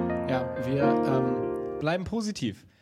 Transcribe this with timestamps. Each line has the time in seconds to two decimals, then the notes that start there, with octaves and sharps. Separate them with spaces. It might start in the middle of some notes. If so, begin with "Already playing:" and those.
Already playing: F2 F3 A#3
0.10 D#5
0.33 C5
0.56 C5
0.80 D#3 A#3 F4 A#4
1.11 G4
1.43 F4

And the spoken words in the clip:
Ja, wir ähm, bleiben positiv.